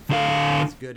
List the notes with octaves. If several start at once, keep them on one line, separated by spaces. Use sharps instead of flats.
D3 F5